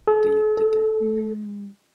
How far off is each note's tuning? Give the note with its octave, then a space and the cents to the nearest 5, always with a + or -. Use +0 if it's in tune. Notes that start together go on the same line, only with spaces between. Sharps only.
A4 -45
A4 -10